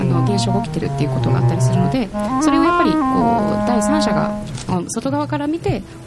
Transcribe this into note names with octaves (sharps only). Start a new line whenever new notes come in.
C4
A#3
A#3
D#3
C#3
C3
A#2
A#2
C3
C#3
G#3
C4
D#4
C#4
F4
D#4
C4
A#3
G#3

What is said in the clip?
あの現象が起きてるっていうことがあったりするのでそれをやっぱりこう第三者が外側から見て